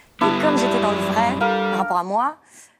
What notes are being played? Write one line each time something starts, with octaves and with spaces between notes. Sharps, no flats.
D3 G3 B3 D4 E4
F#2 G4 D5
G3 A4 A#4 F5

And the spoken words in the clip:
Et comme j'étais dans le vrai par rapport à moi,